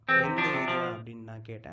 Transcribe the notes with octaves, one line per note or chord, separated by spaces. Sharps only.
E2 C4
C3
F3 D4
C3
F3